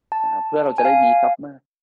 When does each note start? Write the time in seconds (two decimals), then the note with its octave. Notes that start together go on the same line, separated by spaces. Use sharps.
0.12 A5
0.78 G#5
0.85 F5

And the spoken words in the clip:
เพื่อเราจะได้มีทรัพย์มาก